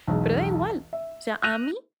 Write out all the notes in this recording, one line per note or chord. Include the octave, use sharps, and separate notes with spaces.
B1 E2 G#3
E5
F#6 A#6 D#7 F7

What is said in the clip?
Pero da igual. O sea, a mí